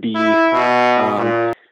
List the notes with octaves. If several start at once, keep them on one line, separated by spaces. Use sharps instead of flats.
E4
B2
A#2